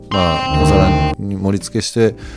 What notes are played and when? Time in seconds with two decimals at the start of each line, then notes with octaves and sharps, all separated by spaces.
0.12 G5 C6
0.50 D2 D#3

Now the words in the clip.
まあ、お皿に盛り付けして